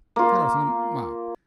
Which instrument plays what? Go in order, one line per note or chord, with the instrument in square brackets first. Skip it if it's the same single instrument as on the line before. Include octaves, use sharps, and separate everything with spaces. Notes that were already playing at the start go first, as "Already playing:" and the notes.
[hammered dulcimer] A#3 F4